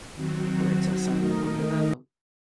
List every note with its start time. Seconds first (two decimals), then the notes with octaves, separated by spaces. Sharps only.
0.15 D#3 F#3 C4 F#4
1.16 D#3 A3 D#4 A#4 D#5